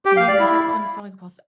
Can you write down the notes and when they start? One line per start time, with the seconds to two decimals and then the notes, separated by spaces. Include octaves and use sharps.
0.05 G4
0.17 F5
0.28 D5
0.39 E4